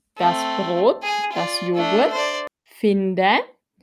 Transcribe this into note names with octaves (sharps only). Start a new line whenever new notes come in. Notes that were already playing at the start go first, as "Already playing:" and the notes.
A3 C4
G#4 G#5
F4 D5
A3 D4
C5 D5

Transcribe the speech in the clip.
das Brot, das Joghurt finde?